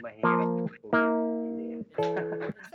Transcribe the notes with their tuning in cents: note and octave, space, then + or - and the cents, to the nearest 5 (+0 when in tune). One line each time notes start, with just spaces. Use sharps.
F3 +0 A#3 +0
A#3 +0 E4 -45
E3 +25 A4 -35 D5 -45